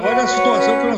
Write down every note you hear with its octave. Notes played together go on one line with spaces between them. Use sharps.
F#4 B4
C#5
C#4
B4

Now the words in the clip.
olha a situação que nós